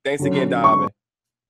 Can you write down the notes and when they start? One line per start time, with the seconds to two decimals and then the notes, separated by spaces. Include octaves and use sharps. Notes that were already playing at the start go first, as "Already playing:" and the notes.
0.19 D3 F#3 C#4
0.64 C#6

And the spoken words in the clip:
Thanks again, Donovan.